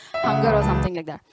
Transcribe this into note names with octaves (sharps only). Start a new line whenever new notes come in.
E5
C#3 F#5
C#2
E3 A5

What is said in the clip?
hunger or something like that.